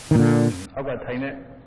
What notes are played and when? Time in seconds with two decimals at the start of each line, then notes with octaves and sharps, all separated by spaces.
0.11 D#3
0.15 A#2
0.19 D3